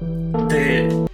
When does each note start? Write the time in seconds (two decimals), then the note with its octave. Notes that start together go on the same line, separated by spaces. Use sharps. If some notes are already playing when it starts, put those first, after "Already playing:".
0.01 E3
0.34 A#3 A4
0.69 E3